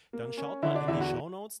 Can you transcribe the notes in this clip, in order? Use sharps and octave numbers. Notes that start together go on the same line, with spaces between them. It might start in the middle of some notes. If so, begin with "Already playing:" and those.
A#3
C#4
D3 E4 E5
D4 D5
E2 E4 E5
F#4 F#5